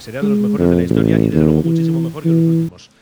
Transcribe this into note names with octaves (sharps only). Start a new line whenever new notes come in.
G#3
F2
A1
D#2
E3
E3